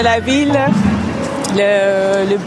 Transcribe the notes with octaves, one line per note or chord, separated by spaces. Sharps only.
F2 A#2 F3 F5 F#6 A#6
F#6 B6
A#2 C#4 B4 D#5 G#5 A5
C3 D#3 E3 F#3 G3 A3
E2 G2 C#3 G#3 A#3
C5 C#5